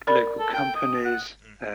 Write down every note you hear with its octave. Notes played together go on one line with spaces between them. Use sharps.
A#4 D5 B5
A4
G5
D#5
F#5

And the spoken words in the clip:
local companies, Mhm.